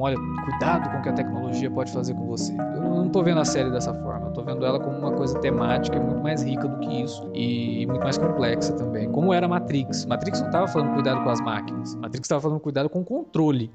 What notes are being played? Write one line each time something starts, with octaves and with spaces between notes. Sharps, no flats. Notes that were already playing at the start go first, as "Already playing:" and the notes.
Already playing: D#2
D#3 F#3 B3 B5 D#6
D#2 G#5 B5
G#5 B5
D#3 F#3 B3
F#5 A#5
G#2 F5 G#5
F#3 B3 D#4
G#2
F#3 B3 D#4
G#2
F3 G#3 D4
G#2
F3 G#3 D4
D3 D#5 F#5
F3 B3 D#4
D3
F3 B3 D#4
F#5
D#2 D5 F5
D#3 F#3
D#2
D#3 F#3
D3
A#4 D5
F#3 B3 D#4 A#4 D5
B4 D#5
D3 D5 F5
F#3 B3 D#4 A#4 D5
B4
D#2 B4
A#4 D5
D3 F3 A#3 D4 B4
B4 D#5
D#2 D#5 F#5
D3 F3 A#3 D4
B2
A#3 D4
B2 D5 F5
A#3 D4
A#4 D5
G#2
F#3 D4
G#2
F#3 D4
F2 B4 D#5
D5 F5
D#3 G#3 D4 A#4 D5
B4 D#5
F2
D#3 G#3 D4
A#2
F#3 A#3
A#2 D5 F5
F#3 A#3
G#2
D#3 G#3 B3
G#2 D#5 F#5
D#3 G#3 B3 D#5 F#5
B2 F5 G#5
A#3 D4 B5 D#6
B2 B5 D#6
A#5 D6
A#3 D4
G#5 B5
A#2
F#3 B3 D#4
A#2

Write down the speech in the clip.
Olha, cuidado com o que a tecnologia pode fazer com você. Eu não tô vendo a série dessa forma, eu tô vendo ela como uma coisa temática e muito mais rica do que isso e, muito mais complexa também. Como era Matrix. Matrix não tava falando cuidado com as máquinas. Matrix tava falando cuidado com o controle.